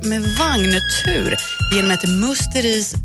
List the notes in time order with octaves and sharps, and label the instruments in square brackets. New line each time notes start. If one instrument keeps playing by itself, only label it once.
[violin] G#6
F6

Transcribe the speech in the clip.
med vagntur genom ett musteris